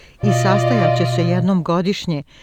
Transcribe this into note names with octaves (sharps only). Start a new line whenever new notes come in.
B2 F4 D5 D#5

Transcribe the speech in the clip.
i sastajaće se jednom godišnje